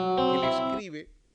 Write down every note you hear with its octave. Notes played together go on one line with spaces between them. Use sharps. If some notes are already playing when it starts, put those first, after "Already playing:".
Already playing: F#3
C4
E4